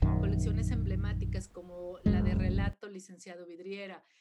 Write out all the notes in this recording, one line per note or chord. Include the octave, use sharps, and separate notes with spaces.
A#1 F#2 D#3
E1 A1 F#2 G#3